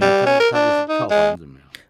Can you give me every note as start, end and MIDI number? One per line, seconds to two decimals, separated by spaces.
0.01 0.22 55
0.26 0.37 61
0.40 0.49 70
0.54 0.82 62
0.89 1.03 63
1.10 1.30 56